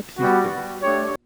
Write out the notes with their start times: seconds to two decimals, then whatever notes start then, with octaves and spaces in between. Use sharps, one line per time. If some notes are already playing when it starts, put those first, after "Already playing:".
0.18 G3 B3 F#4
0.82 A3 D4 G4 C#5